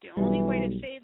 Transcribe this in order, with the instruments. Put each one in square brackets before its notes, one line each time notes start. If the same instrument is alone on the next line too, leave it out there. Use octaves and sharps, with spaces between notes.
[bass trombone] B1 [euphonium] E3 [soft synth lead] G3